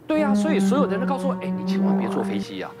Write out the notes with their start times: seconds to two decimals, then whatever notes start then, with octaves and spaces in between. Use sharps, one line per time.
0.15 G#3
0.46 G3
0.76 F#3
1.67 G3
1.97 G3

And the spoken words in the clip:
对呀，所以所有的人都告诉我，哎，你千万别坐飞机啊。